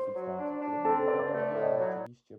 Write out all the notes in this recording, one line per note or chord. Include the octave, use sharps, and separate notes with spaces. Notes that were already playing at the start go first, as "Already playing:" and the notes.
Already playing: C5 C6
F#3
D4
D4
C4 A4 A5
C5
G2 D5
D5
A3 D5
D5
A2 D5
D#5
D5
F#3